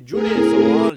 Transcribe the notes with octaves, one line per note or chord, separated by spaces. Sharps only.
A3 G#4 A#4
C4 E4
A3